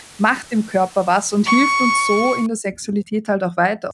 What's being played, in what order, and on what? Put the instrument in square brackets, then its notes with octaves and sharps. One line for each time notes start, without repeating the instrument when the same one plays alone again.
[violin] C#6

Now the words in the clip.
macht dem Körper was und hilft uns so in der Sexualität halt auch weiter.